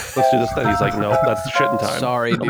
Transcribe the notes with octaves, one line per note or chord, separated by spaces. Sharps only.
C5 E5 G5
F5 A#5 E6 G6
C5 E5 G#5 E6
C#5 F5 C6 F6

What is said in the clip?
let's do this then. He's like, no, that's the shitting time. Sorry, I'm dude.